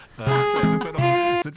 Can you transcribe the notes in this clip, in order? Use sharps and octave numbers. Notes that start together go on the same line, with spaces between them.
C3 G#4
E3 G#3 C4
C3 F4